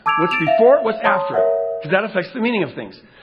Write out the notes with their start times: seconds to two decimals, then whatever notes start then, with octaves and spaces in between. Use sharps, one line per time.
0.06 A5 D6 E6 G#6 D7 F7
0.31 A6 D7 E7 F7
0.47 E5 F5
1.04 C#5 A5 A#5 C6 D#6
1.34 A#4 C#5 E5 F#5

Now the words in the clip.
What's before it, what's after it because that affects the meaning of things.